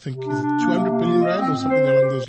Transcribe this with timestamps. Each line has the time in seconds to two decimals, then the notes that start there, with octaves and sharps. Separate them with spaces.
0.10 C3
0.26 D4
0.43 D4
0.58 A#3
0.75 C3
0.90 A#3
1.06 F4
1.22 D#5
1.39 C4
1.54 C4
1.69 C5
1.86 C5
2.02 G4